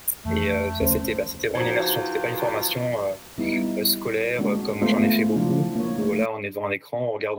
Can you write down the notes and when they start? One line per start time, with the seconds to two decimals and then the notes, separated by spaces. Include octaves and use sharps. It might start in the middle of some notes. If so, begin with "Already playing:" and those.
0.25 F2 E3 A3
0.81 D#2 C#3 F3 C#4 C5
1.55 E2 F3 D#4 F#4 G#6
3.38 G3 B3 D#4 E4
4.39 G#3 A#3 C#4 D4 F#4
4.81 A3 B3 F4 C5
5.35 C#3 F3 D4 E4 F4
5.75 A#3 C#5
5.98 A3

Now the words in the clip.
et ça c'était bah, c'était vraiment une immersion. C'était pas une formation scolaire comme j'en ai fait beaucoup où là, on est devant un écran, on regarde,